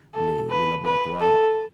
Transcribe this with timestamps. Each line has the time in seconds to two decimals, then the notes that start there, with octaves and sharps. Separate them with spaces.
0.14 A4
0.50 B4
0.85 B4
1.20 A4